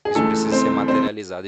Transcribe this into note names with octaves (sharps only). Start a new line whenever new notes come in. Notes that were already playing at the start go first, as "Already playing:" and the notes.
G#4
C#2 C#3 E3 A3 A4
C4 C5
C4 C5